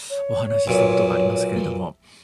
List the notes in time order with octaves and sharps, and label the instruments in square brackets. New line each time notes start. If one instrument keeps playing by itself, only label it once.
[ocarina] C#5
[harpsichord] B1 A#2